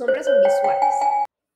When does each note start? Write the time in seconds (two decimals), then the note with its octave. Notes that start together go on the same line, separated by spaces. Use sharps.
0.08 C5
0.27 C#5
0.45 G5
0.64 G5
0.82 G#5
1.01 G#5